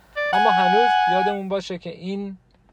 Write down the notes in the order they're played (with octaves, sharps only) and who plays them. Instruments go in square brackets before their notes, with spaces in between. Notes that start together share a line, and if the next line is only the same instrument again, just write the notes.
[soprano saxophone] D5
[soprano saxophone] F#5 [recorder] G#5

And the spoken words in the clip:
اما هنوز یادمون باشه که این